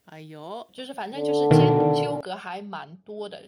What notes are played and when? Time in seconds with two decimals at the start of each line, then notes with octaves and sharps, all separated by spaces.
1.14 D3
1.51 B2 D#3